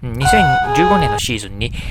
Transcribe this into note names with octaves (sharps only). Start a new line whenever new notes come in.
F#5
G#4